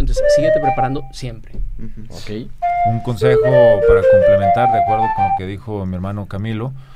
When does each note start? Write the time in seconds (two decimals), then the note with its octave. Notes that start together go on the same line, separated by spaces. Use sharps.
0.16 C5
0.23 D5
0.42 D#5
0.63 G5
2.62 F5
3.21 A4
3.43 D#5
3.51 D5
3.82 A#4
4.02 C5
4.21 D5
4.42 F5
4.57 G5
4.72 F5
4.86 G5
5.01 A5
5.17 G5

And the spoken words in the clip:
Entonces, síguete preparando siempre. Ok. Un consejo para complementar, de acuerdo con lo que dijo mi hermano Camilo,